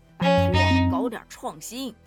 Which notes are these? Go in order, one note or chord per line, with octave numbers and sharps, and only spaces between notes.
F3 C#4
F#2
F#2 D#4
C4